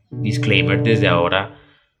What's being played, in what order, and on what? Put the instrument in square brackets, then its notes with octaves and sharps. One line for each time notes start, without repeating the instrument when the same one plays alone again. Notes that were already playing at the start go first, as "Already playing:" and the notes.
[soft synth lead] B2 [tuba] D3